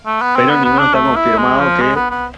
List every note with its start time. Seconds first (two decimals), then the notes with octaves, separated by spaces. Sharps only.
0.06 A3
0.22 B3
0.36 C4
0.50 B3
0.65 B3
0.79 D4
0.94 A3
1.16 E4
1.38 G#3
1.60 F3
1.81 G#3
1.96 B3
2.11 B3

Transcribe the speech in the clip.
pero ninguno está confirmado que,